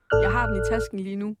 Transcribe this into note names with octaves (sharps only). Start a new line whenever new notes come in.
G#1 A2 A4 D5 F6 F#6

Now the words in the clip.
Jeg har den i tasken lige nu.